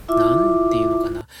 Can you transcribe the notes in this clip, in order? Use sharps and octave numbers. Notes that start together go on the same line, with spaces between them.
E4 F4 E5 D6